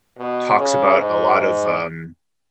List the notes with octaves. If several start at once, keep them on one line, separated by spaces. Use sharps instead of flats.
B2
C#3
G#2
G#2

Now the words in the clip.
talks about a lot of um,